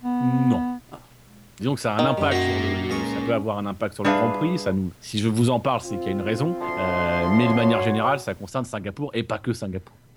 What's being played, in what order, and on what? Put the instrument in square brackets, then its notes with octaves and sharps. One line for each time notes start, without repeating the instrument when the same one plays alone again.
[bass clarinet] B3
[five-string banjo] D#3
[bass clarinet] F#2 [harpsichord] G3
[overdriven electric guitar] A#2 A#3 [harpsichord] F#4 G5
[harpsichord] C#2 D#5 C#6 [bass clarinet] C#4
[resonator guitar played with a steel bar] G3 D4 G#4 B4 E5 F5
[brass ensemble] C4 F4
[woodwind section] D2 F3 C6
[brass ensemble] F#4 C#5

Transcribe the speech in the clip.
Non. Ah. Disons que ça a un impact sur le, le- ça peut avoir un impact sur le Grand Prix. Ça nous, si je vous en parle, c'est qu'il y a une raison. Euh, mais de manière générale, ça concerne Singapour et pas que Singapour.